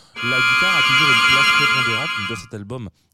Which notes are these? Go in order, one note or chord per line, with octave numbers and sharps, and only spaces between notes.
C6 D6 D#6 F6 F#6 G#6